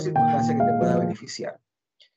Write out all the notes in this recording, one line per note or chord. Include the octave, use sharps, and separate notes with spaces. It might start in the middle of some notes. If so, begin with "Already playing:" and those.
Already playing: D#3
A#2 G5
A#2
G#3 F5
F3